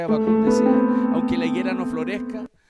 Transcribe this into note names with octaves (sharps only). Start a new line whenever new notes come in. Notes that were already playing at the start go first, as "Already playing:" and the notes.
A3
A3
B3
C4